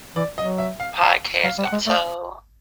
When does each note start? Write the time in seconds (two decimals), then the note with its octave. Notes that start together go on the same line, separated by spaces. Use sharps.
0.16 E3 D5
0.38 F#3 D#5
0.58 E5
0.80 F5
1.02 F5
1.44 F#3 F5
1.58 G3
1.65 F#5
1.72 G#3
1.87 A3 D5